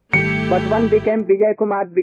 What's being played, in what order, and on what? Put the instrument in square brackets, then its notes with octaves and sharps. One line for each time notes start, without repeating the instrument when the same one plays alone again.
[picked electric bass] G#1 D#3 G3 [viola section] A3 E4 G4 [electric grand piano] C#7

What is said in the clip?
but one became Vijay Kumar